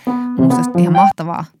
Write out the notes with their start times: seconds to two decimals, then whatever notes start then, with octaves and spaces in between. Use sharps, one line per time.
0.07 B3
0.39 C3
0.50 B3
0.75 F3
0.95 G5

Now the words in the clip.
Minusta ihan mahtavaa,